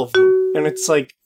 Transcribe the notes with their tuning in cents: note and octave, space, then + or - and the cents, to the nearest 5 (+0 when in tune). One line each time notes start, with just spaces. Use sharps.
F#4 +25